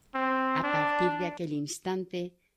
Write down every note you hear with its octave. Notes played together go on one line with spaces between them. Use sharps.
C4
D4